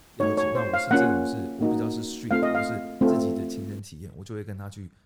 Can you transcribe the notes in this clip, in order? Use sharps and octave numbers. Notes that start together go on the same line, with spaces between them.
A3 D#4 F#4 C#5
C#5
C5
F5
A#3 C#4 F4 F#5
A#3 D#4 F#4
A3 C4 F4 F5
D#5
F5
A3 C4 F4